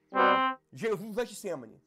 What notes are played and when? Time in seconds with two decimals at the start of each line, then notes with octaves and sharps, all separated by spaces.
0.14 B2 G3 C4